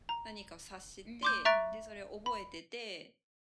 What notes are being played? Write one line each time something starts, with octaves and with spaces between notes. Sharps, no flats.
A#5
C6 D6 G6
E5 A#5 C#6 F#6 A6 D7
B5